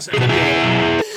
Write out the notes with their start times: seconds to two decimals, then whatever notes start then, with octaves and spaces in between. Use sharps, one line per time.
0.13 F#3 G#4
0.16 B2 F#4
0.29 E4 G#4
0.62 B2 F#3